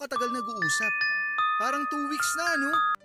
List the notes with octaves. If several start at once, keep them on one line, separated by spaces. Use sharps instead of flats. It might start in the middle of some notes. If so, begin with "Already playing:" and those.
D6
A6
D#7
A6
D#6
F6
G#6
D#6